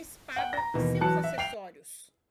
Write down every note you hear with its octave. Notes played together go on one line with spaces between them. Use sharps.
F#5 G5
A#5 A#6
D#2 B2 E3
E3 F#3 A5 F#6 C#7
E5
G5 C7 F7